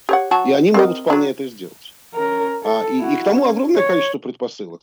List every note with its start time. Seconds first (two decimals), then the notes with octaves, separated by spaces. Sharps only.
0.09 G4 C#5 F#5
0.31 F#3 F#4 A5
0.74 C4 A#4 D#5
1.10 F#3 D4
2.15 C#4 A#4
2.64 A4
2.99 E4 F#4
3.33 C#4
3.76 C#5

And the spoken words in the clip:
И они могут вполне это сделать. А, и, и к тому огромное количество предпосылок.